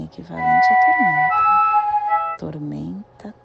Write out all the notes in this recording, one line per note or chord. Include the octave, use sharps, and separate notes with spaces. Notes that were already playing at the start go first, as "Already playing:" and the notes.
F#5 B5
G#5 E6
E5